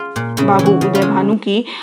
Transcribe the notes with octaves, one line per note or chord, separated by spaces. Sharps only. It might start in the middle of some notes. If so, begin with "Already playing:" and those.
Already playing: F4 G#4
A#2
C#3 E4
E3
F#4
C#3
F4
G#3